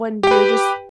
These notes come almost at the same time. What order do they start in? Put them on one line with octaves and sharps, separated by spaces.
G4 G5 B4